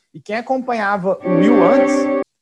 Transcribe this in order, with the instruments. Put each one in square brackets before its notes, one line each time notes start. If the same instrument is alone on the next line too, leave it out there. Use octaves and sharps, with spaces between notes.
[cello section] C4 D4 G4 C#5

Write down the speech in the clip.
E quem acompanhava o Will antes